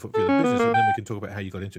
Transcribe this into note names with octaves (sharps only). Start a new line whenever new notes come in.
A4
C#4
B3
A#3
G5